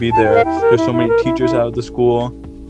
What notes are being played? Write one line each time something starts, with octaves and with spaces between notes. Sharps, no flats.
E4 A5
A#4 G5
F5
E4 G5
A#4
E4
E4
A#4
E4
E4